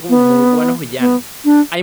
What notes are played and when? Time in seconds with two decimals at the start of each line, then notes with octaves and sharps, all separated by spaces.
0.09 B3
1.00 B3
1.45 D4